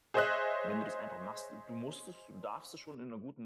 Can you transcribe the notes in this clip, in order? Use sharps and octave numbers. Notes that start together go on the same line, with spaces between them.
G#4 C5 C#5 D#5 E5 F#6